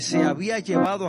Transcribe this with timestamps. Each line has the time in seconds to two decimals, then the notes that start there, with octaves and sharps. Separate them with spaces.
0.08 F3 C4 D#4
0.69 F3 C4 D#4